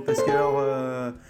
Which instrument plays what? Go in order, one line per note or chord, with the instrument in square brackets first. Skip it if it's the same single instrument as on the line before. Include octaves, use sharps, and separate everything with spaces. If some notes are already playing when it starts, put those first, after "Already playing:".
[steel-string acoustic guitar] A4
C5
G#4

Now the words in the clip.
Parce que alors, euh,